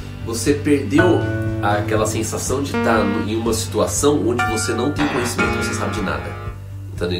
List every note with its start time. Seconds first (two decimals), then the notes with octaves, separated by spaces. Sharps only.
0.98 A2 F#6
2.74 A#3
4.39 F#5 D6 F6 A6 D7
4.98 A1 D#2
5.38 A#2 G#3 F6 C#7 D#7